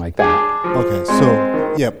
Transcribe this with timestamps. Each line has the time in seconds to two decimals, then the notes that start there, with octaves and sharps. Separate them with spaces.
0.19 D4 G#4
0.64 F3
1.08 G#3 C4
1.54 D#3